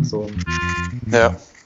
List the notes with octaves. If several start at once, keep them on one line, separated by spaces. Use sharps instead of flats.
B2
A2
G#2
F2
E2 F4
F2
F2
B2
B2
A2
F2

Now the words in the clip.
So. Ja,